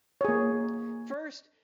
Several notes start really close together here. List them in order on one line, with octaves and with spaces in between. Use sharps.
C#5 G#4 A#3